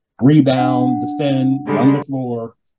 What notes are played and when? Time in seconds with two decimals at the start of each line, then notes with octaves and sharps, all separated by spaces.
0.57 D4 F#5
1.67 D3 G3 G#3